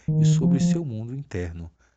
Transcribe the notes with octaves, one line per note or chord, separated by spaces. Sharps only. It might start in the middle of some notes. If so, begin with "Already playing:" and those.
D#3
F3
F3